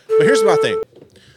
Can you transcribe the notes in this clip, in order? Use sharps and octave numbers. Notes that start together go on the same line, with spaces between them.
A4